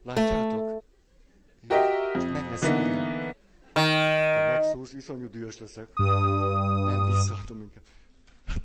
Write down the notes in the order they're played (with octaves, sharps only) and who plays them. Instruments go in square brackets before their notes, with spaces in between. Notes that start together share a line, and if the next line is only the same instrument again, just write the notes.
[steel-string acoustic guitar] A3
[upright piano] F#4 G4 A#4 D#5 E5 G5
F2
D3 E3 A#3 B3 D#4
[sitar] D#3
[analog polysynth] G2 D#6